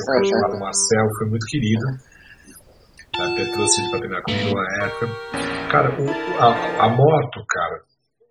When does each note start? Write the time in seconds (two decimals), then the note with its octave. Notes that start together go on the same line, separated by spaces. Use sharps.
0.17 G3
3.14 F4 F#5 A5
4.28 G#2 A3 A#3 B4 F5
4.80 G4 A#4 C#6
5.33 A#1 E2 B3 C#4 E4
6.08 D3 E4 A#4 A5
6.55 F2 B2 F3